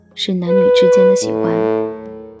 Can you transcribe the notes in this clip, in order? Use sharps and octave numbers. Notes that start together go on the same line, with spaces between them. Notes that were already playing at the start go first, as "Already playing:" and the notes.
B4
A2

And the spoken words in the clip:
是男女之间的喜欢。